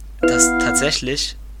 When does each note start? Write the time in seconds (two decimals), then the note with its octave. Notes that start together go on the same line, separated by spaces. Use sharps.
0.23 B3 E4 B4 F5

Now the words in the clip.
dass tatsächlich